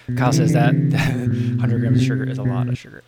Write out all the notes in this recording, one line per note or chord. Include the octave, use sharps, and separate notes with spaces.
B2
C3
D3
E3
D3
C3
B2
A2
B2
A2
B2
C3
B2
C3
B2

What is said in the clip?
Kyle says that 100 grams of sugar is a lot of sugar.